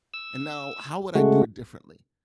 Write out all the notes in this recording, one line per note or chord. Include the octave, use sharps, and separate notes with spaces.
E6
C#3 G#3 A3 F#4